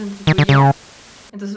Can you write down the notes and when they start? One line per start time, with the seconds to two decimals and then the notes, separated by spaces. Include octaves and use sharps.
0.27 D#3
0.38 D3
0.49 C#3